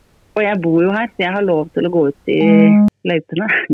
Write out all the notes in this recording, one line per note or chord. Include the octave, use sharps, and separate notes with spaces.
G#3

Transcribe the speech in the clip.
Og jeg bor jo her, så jeg har lov til å gå ut i løypene.